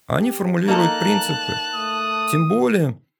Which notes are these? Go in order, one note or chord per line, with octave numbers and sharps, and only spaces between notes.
G4
A#3 D#4 A4 A5 A#5 F#6
A3 D#6